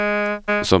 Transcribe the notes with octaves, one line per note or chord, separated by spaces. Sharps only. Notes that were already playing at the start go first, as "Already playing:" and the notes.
Already playing: G#3
G#3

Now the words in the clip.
så